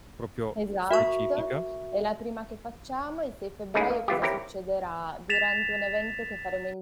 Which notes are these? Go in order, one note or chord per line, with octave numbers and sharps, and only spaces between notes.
F#4 A#4 E5 C#6
G#3 A3 C#4 D#4 E4 G#4
A#3
E3 B3 F4 G4
C4 E4 G4 A#4 C#5
A6 B6 E7 F7